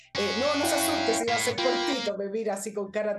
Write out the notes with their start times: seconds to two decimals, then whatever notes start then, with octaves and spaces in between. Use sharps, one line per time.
0.15 C#4 F#4
0.63 E4 F5 G5
1.28 A2
1.58 A#3 F4 G5 B5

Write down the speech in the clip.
Eh, no, no se asuste si va a ser cortito, me mira así con cara